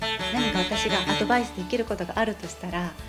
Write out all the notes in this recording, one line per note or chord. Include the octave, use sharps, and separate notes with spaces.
A3
F#3
D3
F#3
A3
F#3
D3